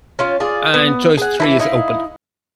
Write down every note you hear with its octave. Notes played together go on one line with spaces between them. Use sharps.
C#4 F4 F5
F4 G#4 D5
B3
G#4 F#5
E3 D#4 E4
D#4 E4 F5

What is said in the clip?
and choice three is open.